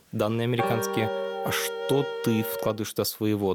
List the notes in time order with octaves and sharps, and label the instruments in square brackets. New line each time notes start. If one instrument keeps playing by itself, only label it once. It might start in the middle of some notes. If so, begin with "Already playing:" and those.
[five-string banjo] G3 G4 [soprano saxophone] A#4 [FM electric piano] C#5 G5